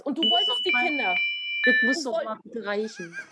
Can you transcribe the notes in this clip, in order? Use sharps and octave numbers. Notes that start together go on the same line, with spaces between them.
F#7
D7
D7
A6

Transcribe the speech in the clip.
Und du, du wolltest die mal, Kinder. Das muss doch mal reichen.